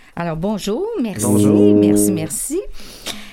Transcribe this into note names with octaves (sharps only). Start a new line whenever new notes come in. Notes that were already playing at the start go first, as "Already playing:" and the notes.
G#2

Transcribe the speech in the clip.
Alors, bonjour, merci. Bonjour. Merci, merci.